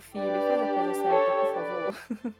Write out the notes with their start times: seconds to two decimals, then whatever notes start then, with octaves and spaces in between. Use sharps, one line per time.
0.18 D4 G4 B4 D5
1.09 A4 C#5
1.54 B4 D5